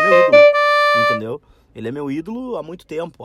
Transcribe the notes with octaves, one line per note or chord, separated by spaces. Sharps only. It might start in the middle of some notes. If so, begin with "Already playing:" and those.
Already playing: D#5
C5
D5
D5